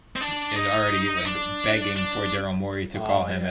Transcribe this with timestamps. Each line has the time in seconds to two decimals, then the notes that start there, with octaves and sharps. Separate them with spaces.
0.16 C4
0.21 D4
0.56 D#4
1.26 D4
1.96 D4